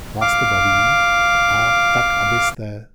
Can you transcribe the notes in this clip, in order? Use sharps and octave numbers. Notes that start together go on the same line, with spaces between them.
F5 D6